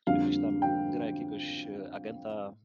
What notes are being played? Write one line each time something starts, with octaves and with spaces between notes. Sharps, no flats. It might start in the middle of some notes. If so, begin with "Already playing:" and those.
F2 D3 G3 A#3 F5
G5